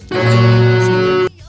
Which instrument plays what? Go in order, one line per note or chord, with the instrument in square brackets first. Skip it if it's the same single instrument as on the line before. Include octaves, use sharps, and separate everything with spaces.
[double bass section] A#2 [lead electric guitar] F#4 C#5